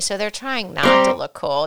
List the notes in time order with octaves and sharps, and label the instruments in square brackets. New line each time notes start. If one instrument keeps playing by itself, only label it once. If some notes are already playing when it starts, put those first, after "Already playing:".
[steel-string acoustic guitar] G3 C4 G4 [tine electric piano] A#5 C6 D6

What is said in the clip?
So they're trying not to look cool.